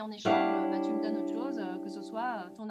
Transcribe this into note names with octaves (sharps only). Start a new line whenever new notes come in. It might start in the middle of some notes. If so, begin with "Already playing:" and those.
G3 D4 E4 C#5 F5 F#5